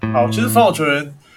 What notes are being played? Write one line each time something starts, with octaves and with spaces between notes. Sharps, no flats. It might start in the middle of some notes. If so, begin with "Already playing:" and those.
A2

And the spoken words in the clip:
好，其实防守球员